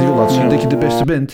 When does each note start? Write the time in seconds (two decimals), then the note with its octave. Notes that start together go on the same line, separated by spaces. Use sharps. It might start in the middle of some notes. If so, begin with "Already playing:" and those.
Already playing: F3
0.13 A3
0.40 A#2 A3
0.66 A#2
0.80 A#3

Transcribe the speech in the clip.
Je wil laten zien Ja. dat je de beste bent.